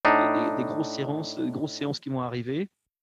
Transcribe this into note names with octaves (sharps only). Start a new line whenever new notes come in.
A2 D4 D#4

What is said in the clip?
des, des, grosses séances, grosses séances qui vont arriver